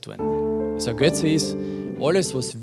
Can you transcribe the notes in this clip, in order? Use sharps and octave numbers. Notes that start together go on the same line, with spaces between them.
D2 D3 A3 A4
C5
F#2 D3 G3 D5
C5
D2 C3 F#3 B3
A4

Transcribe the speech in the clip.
tun. Also Götze ist, alles, was